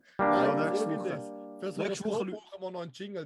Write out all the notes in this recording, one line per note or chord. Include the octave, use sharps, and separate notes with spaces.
G3 A#3 D4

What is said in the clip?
Nein, Ja, nächste folgendes. Fürs Nächste Horoskop Woche- brauchen wir noch einen Jingle.